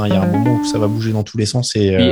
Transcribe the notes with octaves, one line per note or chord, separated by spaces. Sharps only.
F#3
F3
C#4
D4